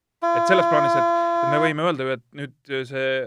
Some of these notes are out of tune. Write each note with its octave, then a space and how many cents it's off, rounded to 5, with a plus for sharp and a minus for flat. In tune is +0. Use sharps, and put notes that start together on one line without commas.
F4 -45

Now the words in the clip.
et selles plaanis, et, et me võime öelda ju, et nüüd see